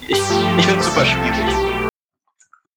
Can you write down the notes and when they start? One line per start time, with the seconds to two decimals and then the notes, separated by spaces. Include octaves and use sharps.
0.13 G2 G4
0.30 F3 A3
0.47 G2
0.63 F3 A3
0.81 C2 A4
0.97 C3 F3 A3
1.14 C2
1.31 C3 F3 A3
1.47 B1 G4
1.64 B2 A3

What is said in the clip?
Ich, ich finde es super schwierig.